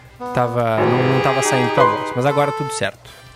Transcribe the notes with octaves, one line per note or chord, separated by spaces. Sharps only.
B3
G#1 G#2 E3 G4 G#4
D#4
B4 C6
A4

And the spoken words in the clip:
Tava. Não, não tava saindo tua voz. Mas agora tudo certo.